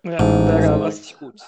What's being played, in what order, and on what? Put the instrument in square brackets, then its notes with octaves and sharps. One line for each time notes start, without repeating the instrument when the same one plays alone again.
[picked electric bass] A1 [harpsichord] G#2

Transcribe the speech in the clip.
Ja, Berger, was richtig gut.